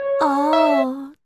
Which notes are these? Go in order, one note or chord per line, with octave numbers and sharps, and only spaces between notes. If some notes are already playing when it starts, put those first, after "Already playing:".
Already playing: C#5
E5